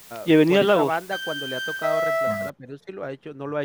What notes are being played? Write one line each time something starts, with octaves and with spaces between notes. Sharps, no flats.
G6
E5